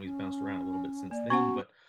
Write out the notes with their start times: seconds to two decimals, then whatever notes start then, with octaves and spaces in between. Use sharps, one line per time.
0.04 C#4
1.11 A#3 D5
1.30 B3 C#4 F#4 F#5 C#6